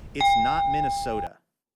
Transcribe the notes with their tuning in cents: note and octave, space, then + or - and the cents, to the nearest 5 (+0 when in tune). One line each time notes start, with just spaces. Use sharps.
G5 +35